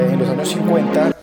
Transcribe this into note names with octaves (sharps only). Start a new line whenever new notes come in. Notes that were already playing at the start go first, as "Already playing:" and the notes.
Already playing: D#3 F#3
F3 G#3
A#3 C#4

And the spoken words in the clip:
en los años 50